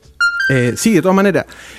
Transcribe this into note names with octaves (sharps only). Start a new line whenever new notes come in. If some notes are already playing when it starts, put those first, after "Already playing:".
F6
G6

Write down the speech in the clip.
Eh, sí, de todas maneras.